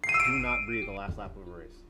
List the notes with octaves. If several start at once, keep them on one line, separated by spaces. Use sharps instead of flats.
C7
D#7
E6
D7